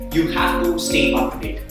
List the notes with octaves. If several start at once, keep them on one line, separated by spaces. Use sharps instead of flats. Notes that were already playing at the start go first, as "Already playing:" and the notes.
Already playing: A#3 C5
C#4 F4
A#3 C5
C#4 F4 C#5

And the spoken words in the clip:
you have to stay up to date.